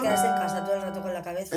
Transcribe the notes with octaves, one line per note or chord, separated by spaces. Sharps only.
G3 F#5